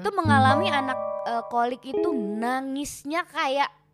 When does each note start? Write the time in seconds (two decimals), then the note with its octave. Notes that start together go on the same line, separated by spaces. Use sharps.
0.25 G#2 A3
0.49 D5 D#5 G5 B5 C#6 D6
1.94 E4 G#4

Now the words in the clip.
itu mengalami anak eh, kolik itu nangisnya kayak